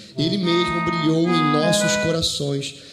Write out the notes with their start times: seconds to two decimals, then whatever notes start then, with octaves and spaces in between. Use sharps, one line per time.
0.14 C3
0.45 A3 D#4
1.26 B3 G#4
1.63 G#3 G#5
1.80 B4